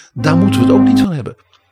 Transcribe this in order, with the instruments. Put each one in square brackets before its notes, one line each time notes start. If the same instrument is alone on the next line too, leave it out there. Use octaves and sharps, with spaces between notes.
[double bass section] G#2 C4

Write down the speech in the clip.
Daar moeten we het ook niet van hebben.